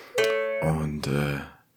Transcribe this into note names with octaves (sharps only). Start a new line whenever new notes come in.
B4
A3 C#5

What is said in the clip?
Und äh,